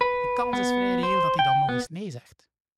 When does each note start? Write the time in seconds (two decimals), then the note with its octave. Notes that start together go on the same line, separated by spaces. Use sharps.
0.01 B4
0.53 B3
1.03 C5
1.39 G5
1.69 B3